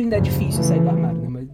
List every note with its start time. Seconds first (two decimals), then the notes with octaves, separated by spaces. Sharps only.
0.12 F#1 D2 G#2 C#3 F3 G3
0.49 C#3 E3 F3 A3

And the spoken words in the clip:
ainda é difícil sair do armário, né? Mas